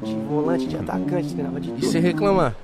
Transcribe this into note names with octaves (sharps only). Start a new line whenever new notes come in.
A2
D3
C3
D#2
F#2
D3
F2
A#2
A1
D#3
D#2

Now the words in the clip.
de volante, de atacante, treinava de E tudo. sem reclamar?